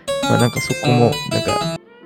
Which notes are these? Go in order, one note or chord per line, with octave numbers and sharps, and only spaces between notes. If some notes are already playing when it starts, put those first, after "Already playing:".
C#5
C#4
D6
C6
C5
D3
B4
E4
G#4
E3